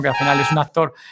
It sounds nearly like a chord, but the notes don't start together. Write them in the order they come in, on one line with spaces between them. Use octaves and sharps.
A#5 G#5 G5 E6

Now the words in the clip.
Que al final es un actor